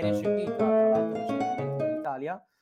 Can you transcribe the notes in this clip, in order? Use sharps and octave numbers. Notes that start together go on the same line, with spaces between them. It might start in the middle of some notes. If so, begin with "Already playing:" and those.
G#2
G#3
A#3
A3
E3
F5
C#4
F#5
C#3
D#4